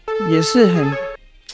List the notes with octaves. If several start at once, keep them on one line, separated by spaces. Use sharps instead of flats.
A4
G#4
A4
C#5